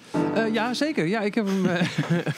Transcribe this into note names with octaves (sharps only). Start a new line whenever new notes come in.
G2 D3 E3 F3 B3 D#4